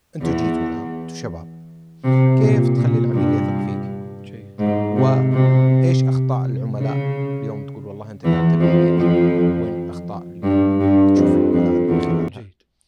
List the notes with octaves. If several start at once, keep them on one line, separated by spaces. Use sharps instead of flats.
E2 E3
C3
A#2
A#2
G2
G#2
C3
C3
C#3
E2 E3
F2 F3
F2 F3
G2
G2
F2
F2
E2